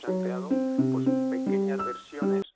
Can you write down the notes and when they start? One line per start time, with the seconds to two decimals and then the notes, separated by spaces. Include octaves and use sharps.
0.07 F#3
0.50 C4
0.78 C3
1.06 C4
1.46 G3
1.79 E6
2.22 G3